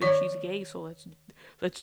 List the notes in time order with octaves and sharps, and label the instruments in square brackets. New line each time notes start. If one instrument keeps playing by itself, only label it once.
[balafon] D#3 C#5 C#6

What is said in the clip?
and she's gay, so let's let's